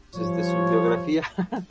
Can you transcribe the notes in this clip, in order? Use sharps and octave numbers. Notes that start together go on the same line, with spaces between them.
F3 G3 C#5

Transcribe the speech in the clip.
este, su biografía.